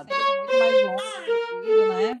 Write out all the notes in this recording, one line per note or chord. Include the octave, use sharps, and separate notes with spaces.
C#5
C5
A#4
A4